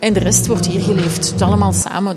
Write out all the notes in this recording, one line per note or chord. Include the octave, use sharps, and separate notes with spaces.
A#1 A2 F#3
E2 G#2 D#3 F3 F#3
A2 D#3 E3 F#3
F#2 A2 E3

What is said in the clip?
En de rest wordt hier geleefd. Dus allemaal samen.